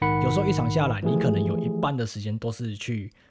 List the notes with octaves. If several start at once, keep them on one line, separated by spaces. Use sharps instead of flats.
A#1 G#2 D#3 F#5 B5 C#7
E3 F3 A3 G4 G#4